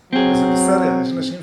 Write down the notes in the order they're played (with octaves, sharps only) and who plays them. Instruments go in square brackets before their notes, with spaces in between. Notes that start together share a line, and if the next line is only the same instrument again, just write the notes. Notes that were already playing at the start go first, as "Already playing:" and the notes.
[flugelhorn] F#3 [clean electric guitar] C4 G#4